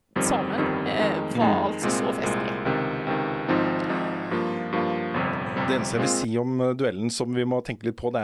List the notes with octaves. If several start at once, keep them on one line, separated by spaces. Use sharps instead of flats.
G1 F2 D#3 G3 C4
G1 F2 D#3 G3 C4
F2 D#3 G#3 D#4
F2 D#3 G#3 D#4
C2 A#2 G#3 C4
C2 A#2 G#3 C4
C#2 C3 D#3
C#2 C3 D#3
G#1 G#2 F3 C4 D#4
G#1 G#2 F3 C4 D#4
G2 F3 A#3 F4
G2 F3 A#3 F4
G1 F2 C3 G3
G1 F2 C3 G3
A#2 G#3 C4 F4